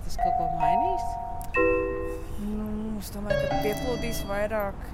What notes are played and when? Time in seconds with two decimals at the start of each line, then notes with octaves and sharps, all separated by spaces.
0.19 F5 F#5
0.60 F5 F#5 A#5
1.54 E4 G4 B4 C6 A#6 E7
3.30 C#3 C#5 D5
3.51 C3 D#3 C#4 E5 G5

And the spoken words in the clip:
tas kaut ko mainīs? Nu, es domāju, ka pieplūdīs vairāk